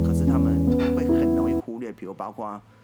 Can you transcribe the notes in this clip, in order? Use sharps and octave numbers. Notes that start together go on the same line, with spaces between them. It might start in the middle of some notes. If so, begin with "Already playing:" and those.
Already playing: E2 G#3
C#4
B3
E4